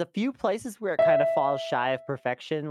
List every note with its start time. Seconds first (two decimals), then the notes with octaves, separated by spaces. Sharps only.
0.99 E5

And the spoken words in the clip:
a few places where it kind of falls shy of perfection,